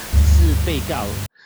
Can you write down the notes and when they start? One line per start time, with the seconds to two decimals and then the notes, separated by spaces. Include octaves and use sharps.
0.13 D2 G2